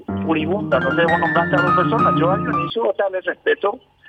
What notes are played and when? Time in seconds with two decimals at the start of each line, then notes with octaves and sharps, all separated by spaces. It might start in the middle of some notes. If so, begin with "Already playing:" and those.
0.08 G2
0.24 D#3
0.40 G2
0.56 D#3
0.72 F2 F6
0.81 G6
0.88 D#3 F6
1.03 F2
1.08 A#6
1.14 A6
1.19 D#3
1.25 A6
1.35 F2 F6
1.51 D3
1.58 F6
1.67 F2 D#6
1.83 D3
1.99 F2 D#6
2.14 D3
2.30 F2
2.47 D3
2.53 D6